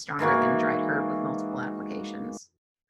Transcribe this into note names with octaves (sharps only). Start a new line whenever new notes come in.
G#2 E3 A#3 F#4